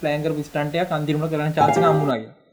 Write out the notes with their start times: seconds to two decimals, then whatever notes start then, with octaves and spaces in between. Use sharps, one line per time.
1.61 G#5
1.68 F5
1.76 G4